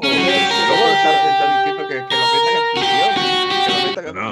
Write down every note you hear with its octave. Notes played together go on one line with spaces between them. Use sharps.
C#4
F#4
G4
A#4
G4
A#4
F#4
G4
F#4
G4
F#4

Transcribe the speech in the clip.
O... Pero si luego está, diciendo que, que lo metan en prisión, que lo metan en No.